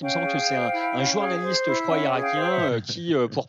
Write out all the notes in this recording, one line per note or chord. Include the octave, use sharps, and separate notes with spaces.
C#4 F5 G5
G#4
C5
E4
C#4
G#4
C5
E4
C#4 E5 F#5
G#4
F5 G5
C5 G5
E5 F#5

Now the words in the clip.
Il me semble que c'est un, un journaliste, je crois, irakien, euh, qui, euh, pour